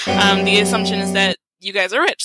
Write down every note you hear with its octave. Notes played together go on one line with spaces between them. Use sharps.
F#2 G3 B3 G4 B4 G5